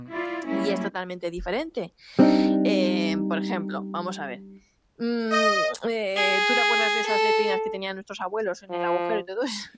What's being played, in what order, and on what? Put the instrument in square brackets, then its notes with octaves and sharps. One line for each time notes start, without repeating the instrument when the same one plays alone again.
[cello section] E4 F4 D5
F#3 G3 A#3 C#4 E4
[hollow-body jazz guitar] G3 C4 D4 D#4
[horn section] D#5
[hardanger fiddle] G#4
A4
[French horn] F3